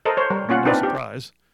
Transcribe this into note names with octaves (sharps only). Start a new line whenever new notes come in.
A4 A#4 C5 D#5
C5 C#5
G3 A#4
A#3 C#4 F4 F#5
C4 D4 D#4 A#4 B4 D5
G4